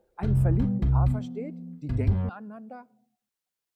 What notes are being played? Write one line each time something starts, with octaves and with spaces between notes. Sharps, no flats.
F1 C2
B2 G3
C2
F3 B3
G#1 B2
F#2